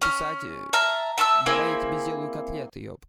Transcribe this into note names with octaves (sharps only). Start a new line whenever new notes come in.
C#4 F6
E5 A5 A#5 F6
E5 A5 C#6 E6
A#3 C4 E4 G#4